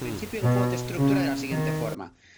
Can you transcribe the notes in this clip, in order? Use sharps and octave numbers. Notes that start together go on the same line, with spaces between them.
B2
C#3
D#3